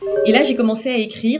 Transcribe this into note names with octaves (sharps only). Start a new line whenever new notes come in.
G4 G#4 C#5 D#5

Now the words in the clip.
Et là, j'ai commencé à écrire.